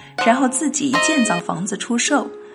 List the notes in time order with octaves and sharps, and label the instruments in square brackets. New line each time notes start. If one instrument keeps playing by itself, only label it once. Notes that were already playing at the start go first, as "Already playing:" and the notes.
[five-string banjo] F3 F#5
[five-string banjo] C5 E5 A#5 [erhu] D#5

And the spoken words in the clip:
然后自己建造房子出售。